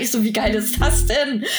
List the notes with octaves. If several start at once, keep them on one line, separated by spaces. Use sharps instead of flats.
B3
E1 F4